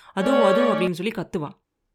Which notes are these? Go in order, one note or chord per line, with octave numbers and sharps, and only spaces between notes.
A3 C#4 C#5 D5